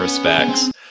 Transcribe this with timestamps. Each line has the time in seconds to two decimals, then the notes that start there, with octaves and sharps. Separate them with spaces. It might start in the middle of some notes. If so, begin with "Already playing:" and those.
Already playing: B3 C#4
0.25 G#4
0.39 B3
0.49 C4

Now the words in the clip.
respects,